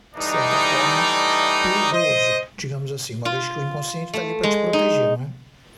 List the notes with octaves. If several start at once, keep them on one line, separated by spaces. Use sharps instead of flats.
E3 G3 A3 D4 D#4
C5 D#5
F4
A3
G#3
D#4